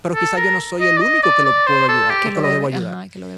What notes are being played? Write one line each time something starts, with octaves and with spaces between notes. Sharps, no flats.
A4
A#4
D#5
D5
D#5
D5
D5
C5
A4
G4
D#5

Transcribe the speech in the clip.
pero quizá yo no soy el único que lo puedo ayudar, que, lo, debo ayudar.